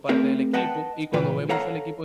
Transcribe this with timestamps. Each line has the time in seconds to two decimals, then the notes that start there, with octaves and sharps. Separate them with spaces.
0.09 A3 C4 G#4 A#4 E5
0.53 B4 D#5 F#5 G5 A5
1.13 C#2 A#2 E3 F4 B4 G5
1.49 A4 C#5 F5 F#5 A#5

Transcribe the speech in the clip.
parte del equipo y cuando vemos el equipo